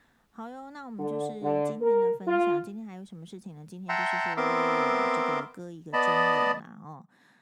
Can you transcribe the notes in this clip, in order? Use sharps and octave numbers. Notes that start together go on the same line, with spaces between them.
D3
D3
A#4
F4
E5 F#5 G5 A5 A#5 C6
B3 C4 A#4 E5 C6 D6
B3 D5 D#5 A5 B5